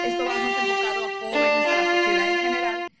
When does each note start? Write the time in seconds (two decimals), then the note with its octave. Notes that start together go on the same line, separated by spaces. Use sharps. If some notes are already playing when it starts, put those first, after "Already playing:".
Already playing: F4
0.28 G4
1.32 D4
1.67 F4